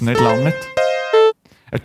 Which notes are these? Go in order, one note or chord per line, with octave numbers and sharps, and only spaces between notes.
A4 A#5
C5
C5 D#5 F5
A4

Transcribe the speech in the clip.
nicht langt. Eine